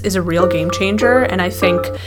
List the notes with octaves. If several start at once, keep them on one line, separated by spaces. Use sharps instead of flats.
E4 G#4 C5
D6
E4 A4 C5
E6
D4 A4 C5 D6
E6